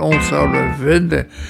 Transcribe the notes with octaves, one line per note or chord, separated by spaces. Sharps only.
F3 G#3 B3 C5
G4
A4